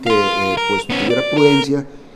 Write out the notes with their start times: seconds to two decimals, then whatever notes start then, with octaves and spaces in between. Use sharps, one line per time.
0.07 F5 C6
0.57 A#4
0.90 B3 C#4
1.10 D5
1.38 A#4